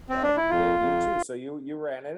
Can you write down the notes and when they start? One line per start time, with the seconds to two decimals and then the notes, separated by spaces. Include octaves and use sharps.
0.09 C4
0.23 D4
0.37 E4
0.50 F2 F4
0.79 F2